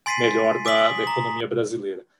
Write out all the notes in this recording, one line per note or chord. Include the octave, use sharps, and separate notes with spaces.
G#5 C6 A6 B6 C7 D#7
G#5 D6 D#6 B6 F#7
A#5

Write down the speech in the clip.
melhor da, da economia brasileira.